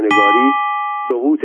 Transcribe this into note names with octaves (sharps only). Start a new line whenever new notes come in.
G#5 D6 B6 D#7 G7